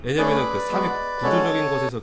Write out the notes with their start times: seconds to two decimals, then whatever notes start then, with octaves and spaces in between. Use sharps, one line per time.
0.18 A3 C#4 G#4 B4 D5
0.71 G#3 B3 F#4
1.23 G#3 C#4 F#4 A4 C#5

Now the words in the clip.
왜냐면은 그 사회 구조적인 것에서